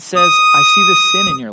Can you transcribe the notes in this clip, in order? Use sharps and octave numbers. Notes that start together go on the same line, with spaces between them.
D#6